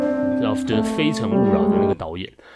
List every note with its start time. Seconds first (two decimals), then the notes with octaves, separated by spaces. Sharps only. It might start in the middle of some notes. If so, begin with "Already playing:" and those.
Already playing: C4 D4
0.72 A3
1.31 G3
1.42 G#3
1.52 A3
1.62 G#3
1.72 G3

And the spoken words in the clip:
你知道，就是《非诚勿扰》的那个导演，